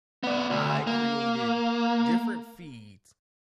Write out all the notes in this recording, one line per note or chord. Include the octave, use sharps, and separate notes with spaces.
B3 D5
D2
A#3